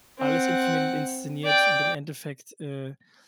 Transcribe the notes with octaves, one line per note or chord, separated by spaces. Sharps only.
C4 F#5
D5 G5